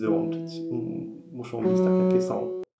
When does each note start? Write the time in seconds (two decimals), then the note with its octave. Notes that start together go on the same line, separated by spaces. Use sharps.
0.06 E3
1.64 F#3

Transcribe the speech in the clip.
wyłączyć. Muszą być tak, jakie są.